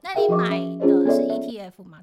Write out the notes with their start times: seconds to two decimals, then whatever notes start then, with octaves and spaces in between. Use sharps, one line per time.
0.14 F#4 G#4 A#4 E5 F5 G5
0.29 F3 F#4 D#5 C#6 D6
0.49 C#4 E5
0.80 C#4 F4 G#4 C5 C#5 D#5
1.05 B3 A4 C#5 D5 E5
1.29 A4 E5